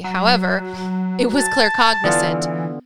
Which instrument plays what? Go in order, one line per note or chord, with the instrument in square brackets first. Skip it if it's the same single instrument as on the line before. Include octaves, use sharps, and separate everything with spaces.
[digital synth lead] F#3
[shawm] A5
[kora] D3 B3 F4 [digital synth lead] E3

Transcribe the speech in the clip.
However, it was claircognizant. Mm-hmm.